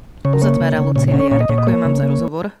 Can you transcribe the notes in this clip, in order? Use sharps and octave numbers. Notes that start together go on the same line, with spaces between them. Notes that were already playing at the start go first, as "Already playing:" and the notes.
C#3 C#5
A#4
A#3 C#5
C#3
C#3
A#2 C#5
C#5
C#4
C#5
A#2 C#5
D#5
A#2 C#5
D#5
A#3 C#5
C#3
A#3